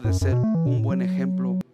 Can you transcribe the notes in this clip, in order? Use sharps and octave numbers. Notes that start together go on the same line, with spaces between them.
A2
F#2
F#2
B2
A3
E3
B2
A2
F#3